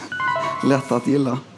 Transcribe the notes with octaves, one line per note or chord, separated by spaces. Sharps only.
F#6
C6
B5
E5
C#6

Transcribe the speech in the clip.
lätt att gilla,